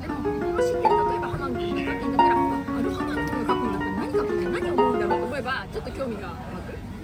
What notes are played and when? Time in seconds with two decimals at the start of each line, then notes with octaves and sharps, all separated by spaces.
0.09 D4
0.25 G#4
0.41 F4
0.58 B4
0.74 F4
0.85 A5
0.90 G#4 A#5
1.06 F4
1.22 B4
1.39 F4
1.55 F4
1.71 C#4
1.87 A#4
2.03 C#4
2.19 F4 A#5
2.36 C#4
2.52 A#4
2.68 C#4
2.84 F#4
3.00 D4
3.17 A#4
3.33 D4
3.49 F#4 B5
3.65 D4
3.80 A#4
3.97 D4
4.13 G#4
4.29 F4
4.46 B4
4.62 F4
4.78 G#4 A#5
4.94 F4
5.10 B4 A5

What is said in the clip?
でもこの知ってる例えばハマン君が書くんだったらああのハマン君が書くんだったら何書くんだ何思うんだろうと思えばちょっと興味が湧く。